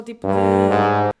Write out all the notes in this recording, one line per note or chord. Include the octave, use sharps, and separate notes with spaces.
G2
G#2